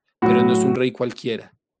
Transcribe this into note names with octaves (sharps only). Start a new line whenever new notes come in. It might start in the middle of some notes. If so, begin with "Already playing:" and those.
A2 F#3 F#4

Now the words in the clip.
pero no es un rey cualquiera,